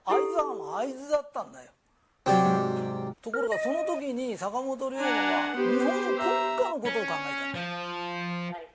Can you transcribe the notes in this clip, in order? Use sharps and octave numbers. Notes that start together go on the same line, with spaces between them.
E4 G4 A4
C3 F#3 C4 G4 D5
G#2 C3
A#4
D#5
D4 F#5 G#5 A#5
B3 G4 B4 C5
E5 A#5
C#4
F3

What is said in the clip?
会津藩は会津だったんだよ。はい。ところがその時に坂本龍馬は日本国家のことを考えたんだよ。はい。